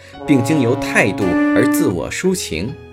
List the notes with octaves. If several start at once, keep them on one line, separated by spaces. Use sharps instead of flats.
C#3
D4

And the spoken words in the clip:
并经由态度而自我抒情，